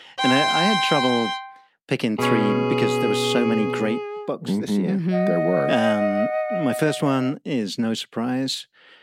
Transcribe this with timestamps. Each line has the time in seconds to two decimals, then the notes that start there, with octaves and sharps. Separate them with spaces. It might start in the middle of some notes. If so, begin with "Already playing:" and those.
0.18 G5 C6
2.19 B2 C#4 G#4
5.10 D#5 F#5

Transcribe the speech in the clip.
and I, I, had trouble picking three because there were so many great books mm-hmm. this year. Mm-hmm. There were. Um, my first one is no surprise,